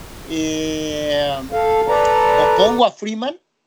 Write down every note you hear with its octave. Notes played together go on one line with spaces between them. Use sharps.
A4 F5
A4 B4 D5 A#5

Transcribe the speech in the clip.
eh, o pongo a Freeman,